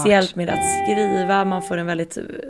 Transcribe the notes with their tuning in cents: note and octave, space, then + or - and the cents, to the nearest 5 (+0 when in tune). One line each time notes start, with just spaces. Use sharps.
G4 +10